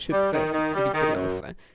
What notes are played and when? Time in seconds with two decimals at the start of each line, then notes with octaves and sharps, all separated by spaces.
0.11 G3
0.32 D#3
0.52 D#3
0.73 G3
0.93 D#3
1.15 F#2